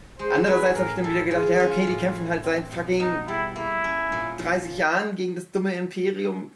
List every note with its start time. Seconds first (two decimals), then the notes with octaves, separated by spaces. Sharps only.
0.19 G#3 C5
0.47 C#4 B4
0.75 A2 A#4
1.03 E3 A4
1.31 G#3 F4
1.60 C#4 F4
1.87 A2
2.16 E3
2.44 C4
2.72 B2
3.00 B2 D#4
3.28 G3 E4
3.56 A#3 E4
3.84 C#4
4.12 A#2
4.39 F3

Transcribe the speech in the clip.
Andererseits habe ich dann wieder gedacht, ja, okay, die kämpfen halt seit fucking 30 Jahren gegen das dumme Imperium.